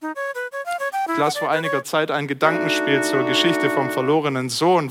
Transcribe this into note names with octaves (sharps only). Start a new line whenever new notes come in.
D#4
C#5
B4
C#5
F5
C#5
G5
E4
F#5
D5
B4
C#5
A3 D4 D#4 F#4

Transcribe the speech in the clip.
Ich las vor einiger Zeit ein Gedankenspiel zur Geschichte vom verlorenen Sohn.